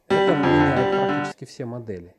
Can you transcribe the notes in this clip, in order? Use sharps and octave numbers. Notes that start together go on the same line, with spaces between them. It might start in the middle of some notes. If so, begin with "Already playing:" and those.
G3
D3
F2
D3
G3
G3
D3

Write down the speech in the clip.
Это меняет практически все модели.